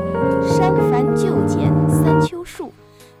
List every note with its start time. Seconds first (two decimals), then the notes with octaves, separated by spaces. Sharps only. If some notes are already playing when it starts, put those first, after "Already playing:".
Already playing: F1 G3 C#5
0.14 A#4
0.22 C#3 C5
0.50 D#2 A#4
0.78 A#3 G#4
1.08 A#3
1.35 G2
1.64 D#2
1.92 D#2
2.07 A#4